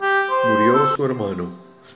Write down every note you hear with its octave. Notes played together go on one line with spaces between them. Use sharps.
G4
C5
A4